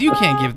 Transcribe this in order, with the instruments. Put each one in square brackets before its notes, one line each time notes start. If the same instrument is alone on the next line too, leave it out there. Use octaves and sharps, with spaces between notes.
[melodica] G#4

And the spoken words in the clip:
you can't give